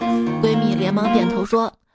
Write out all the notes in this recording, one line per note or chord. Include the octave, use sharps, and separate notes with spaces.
A#3 F4
D#3
A#3
G3
A#3 F4
A#4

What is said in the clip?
闺蜜连忙点头说